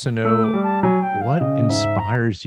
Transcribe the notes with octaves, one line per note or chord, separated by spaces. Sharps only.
A3 E6
D6
G3
A5
F#3 G#5
G5
F5
C#3 D#5
G#2 E5
A#5